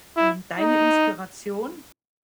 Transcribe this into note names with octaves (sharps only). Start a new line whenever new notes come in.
E4
D#4